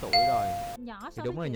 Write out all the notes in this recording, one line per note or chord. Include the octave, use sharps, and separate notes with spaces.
F5